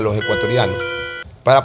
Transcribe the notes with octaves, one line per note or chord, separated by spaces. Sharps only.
F4 B4 F#6 B6 F#7
F6 D7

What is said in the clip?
los ecuatorianos para